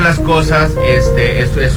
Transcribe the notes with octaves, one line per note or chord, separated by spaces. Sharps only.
D#4
A#4
C5
A#4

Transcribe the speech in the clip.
las cosas, este, es, es